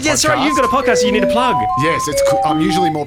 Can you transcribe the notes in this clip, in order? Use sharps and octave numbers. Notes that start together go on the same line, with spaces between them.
C6
B4
B3
D5
B5
F#5
C6
C#5
G5
D#4
G5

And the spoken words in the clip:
yes, right. podcast? You've got a podcast So you need a plug. Yes, it's. I'm usually more